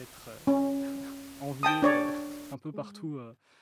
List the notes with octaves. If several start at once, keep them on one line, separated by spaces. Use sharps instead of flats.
C#4
G5 A5 D#6
D4 C#5 D5